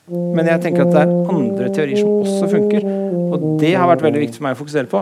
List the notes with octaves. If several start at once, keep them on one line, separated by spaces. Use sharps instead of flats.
F3
F3
G3
G#3
G3
G#3
G3
F3
D#3
C3
A#2